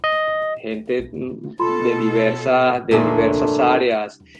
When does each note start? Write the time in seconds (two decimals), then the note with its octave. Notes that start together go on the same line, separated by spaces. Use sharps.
0.04 D#5
1.59 B2 F4 A4 B5 C6
2.91 F2 A#2 D3 A3 C#4 D4